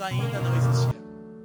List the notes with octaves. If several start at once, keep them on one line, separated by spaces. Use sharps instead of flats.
B2
C#3 A#3
D#3
B2
F#2
C#3